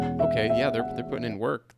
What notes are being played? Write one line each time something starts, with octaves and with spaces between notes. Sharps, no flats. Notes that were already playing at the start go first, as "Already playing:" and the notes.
Already playing: E2 B2 G#3 C#4 F#5
E5
E5
F#5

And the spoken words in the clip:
okay, yeah, they're they're putting in work.